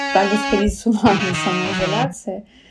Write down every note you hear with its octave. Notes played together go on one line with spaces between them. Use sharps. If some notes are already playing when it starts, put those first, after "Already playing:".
Already playing: C#4
E3
C#3
D#3
G#3
F#3
E3
D#3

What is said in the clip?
Стали сходить с ума на самоизоляции.